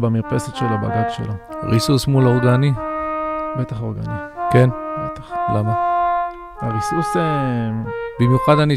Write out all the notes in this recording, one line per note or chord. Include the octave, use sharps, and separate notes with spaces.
D4
C4
A#3
D#4
D4
D#4
D4
F4
D#4
F4
F4
G#4
A#4
C5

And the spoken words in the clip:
במרפסת שלו, בגג שלו. ריסוס מול אורגני? בטח אורגני, כן. בטח. למה? הריסוס... אה, במיוחד אני